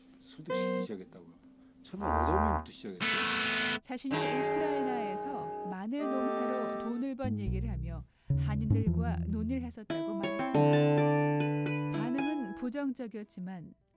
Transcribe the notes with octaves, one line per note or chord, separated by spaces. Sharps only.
F#3 B3 A#4 C5
D#2
A3 B3
F#2 D#3 G#3
A3 B3 G4 A4 D#5
G#2
B1
D#2 C#3
G#2 C#4
E2 E3 F3
E4
C#5
C4
D3
A5
D5
B4
B4
E4
G#5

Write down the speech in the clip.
설득시키기 시작했다고요. 처음에 오도민부터 시작했죠. 자신이 우크라이나에서 마늘 농사로 돈을 번 얘기를 하며 한인들과 논의를 했었다고 말했습니다. 반응은 부정적이었지만